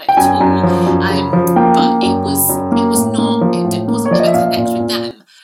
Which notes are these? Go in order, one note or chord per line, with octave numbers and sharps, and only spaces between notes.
G5
F#2 G#5
F#2
F3
F#2
C#3
F3
A#3 G5
A#3
F#2
C#3
F#2
A#3
A2
A#3
F3
A2
A#3
C#5
F3 D5
D#5
E5
A#2 F5
A#2
A#2